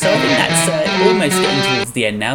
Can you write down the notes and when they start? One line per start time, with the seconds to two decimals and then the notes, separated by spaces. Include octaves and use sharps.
0.02 D#3
0.15 C3
0.28 D#3
0.49 E3
0.86 G3
0.96 F#3
1.31 F#3
1.43 G3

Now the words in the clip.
So I think that's uh, almost getting towards the end now.